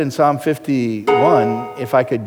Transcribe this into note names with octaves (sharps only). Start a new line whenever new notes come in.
G#4 B4 F#5 A#5